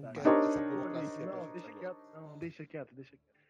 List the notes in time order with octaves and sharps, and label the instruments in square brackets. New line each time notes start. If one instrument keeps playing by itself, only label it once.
[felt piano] D4 D#4 G4 A#4 C5 C#5